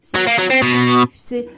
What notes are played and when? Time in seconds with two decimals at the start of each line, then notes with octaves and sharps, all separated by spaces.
0.15 F#3
0.27 A#3
0.38 F#3
0.50 C4
0.62 B2